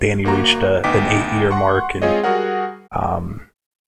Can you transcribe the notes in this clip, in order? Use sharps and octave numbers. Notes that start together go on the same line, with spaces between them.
G1 A#3 F#4 A#5
D2 B3 D#4 G5 D6 B6
F#5 C6 C#6
G#3 C4 F4 G#4 C#5 D#5
G3 F#4 G#4 A#4 F#5